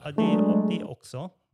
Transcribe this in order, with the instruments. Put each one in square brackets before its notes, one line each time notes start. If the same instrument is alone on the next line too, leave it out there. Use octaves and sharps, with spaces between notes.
[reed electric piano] F#3 A3 [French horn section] G#3 D4